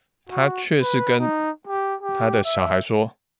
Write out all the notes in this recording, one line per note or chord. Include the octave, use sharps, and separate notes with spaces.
F#4
B4
D#4
G4
G4
E5